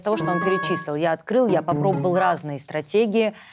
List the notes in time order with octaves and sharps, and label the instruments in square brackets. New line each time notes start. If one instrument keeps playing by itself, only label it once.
[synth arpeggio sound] E4
[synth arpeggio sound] D#3 D#4 [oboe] C#5
[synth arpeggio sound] G3 G4
D#3 D#4
D#3 D#4
D3 D4
C#3 C#4
[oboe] D5